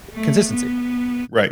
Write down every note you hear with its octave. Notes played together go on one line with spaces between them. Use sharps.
A3
B3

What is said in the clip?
consistency. Right.